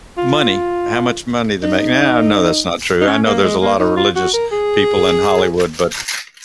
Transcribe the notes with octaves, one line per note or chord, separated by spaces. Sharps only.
F4
D#4
D#4
C#4
A#3
G#3
A#3
D#4
F4
F#4
A#4
G#4